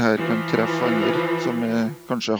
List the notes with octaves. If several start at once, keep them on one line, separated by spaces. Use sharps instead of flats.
E3 F3